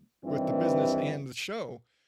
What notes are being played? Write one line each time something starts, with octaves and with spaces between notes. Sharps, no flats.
G2 D#3 E3 G3 C4